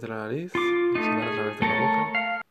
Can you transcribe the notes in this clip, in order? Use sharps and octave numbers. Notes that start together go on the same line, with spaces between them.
F4 D6
A3 D#4
G#4
A3 A4 A#4 C#5
F5